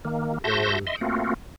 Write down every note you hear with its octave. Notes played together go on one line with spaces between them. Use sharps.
D#3 A#3
F#4 E5 A5 C6 G6 A#6
D#5 E5 C6
A3 A#3 C4 F4 F#4